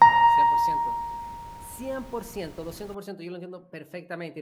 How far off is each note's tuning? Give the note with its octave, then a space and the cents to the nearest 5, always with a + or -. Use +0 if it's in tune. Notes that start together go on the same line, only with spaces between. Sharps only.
A#5 +5